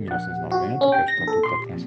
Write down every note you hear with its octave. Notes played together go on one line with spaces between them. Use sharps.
F#5
F#4
C#4
G5
A#6
A4
C6